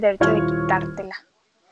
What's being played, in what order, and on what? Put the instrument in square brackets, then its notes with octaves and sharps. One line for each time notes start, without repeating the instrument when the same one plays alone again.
[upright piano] D#1 E4 F4 C#5 F6 G#6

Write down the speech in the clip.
derecho de quitártela.